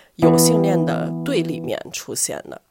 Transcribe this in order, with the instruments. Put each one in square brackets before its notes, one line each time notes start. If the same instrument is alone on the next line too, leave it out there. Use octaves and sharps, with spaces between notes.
[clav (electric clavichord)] E3 B3